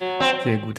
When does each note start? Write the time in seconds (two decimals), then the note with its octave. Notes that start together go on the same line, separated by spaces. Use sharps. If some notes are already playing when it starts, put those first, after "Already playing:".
Already playing: F#3
0.20 C4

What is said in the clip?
Sehr gut.